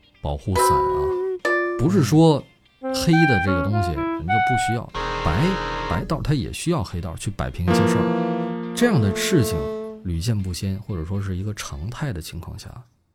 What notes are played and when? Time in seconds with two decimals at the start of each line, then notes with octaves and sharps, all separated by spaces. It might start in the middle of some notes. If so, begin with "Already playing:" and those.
0.56 C4 F#4 B4
1.45 F4 D5
2.83 C4
3.13 G5
3.47 C#4
3.72 F4
3.95 E4
4.29 F#5
4.95 E1 D#3 E3 D4 G#4 A#4 C5
7.68 E3 F3 A#3
8.80 A3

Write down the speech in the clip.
保护伞啊。不是说黑的这个东西人就不需要，白白道它也需要黑道去摆平一些事儿。这样的事情屡见不鲜，或者说是一个常态的情况下，